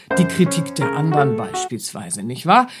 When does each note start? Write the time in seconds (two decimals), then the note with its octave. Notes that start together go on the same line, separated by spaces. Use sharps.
0.10 F#2 C5
0.46 C#4
0.81 C#3 A#4
1.12 F#4
1.17 A3 A4
1.54 F#4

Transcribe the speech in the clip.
die Kritik der anderen beispielsweise, nicht wahr?